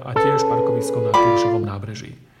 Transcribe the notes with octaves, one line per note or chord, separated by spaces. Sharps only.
C#4 G#4 A4 B4
F4 D5 B5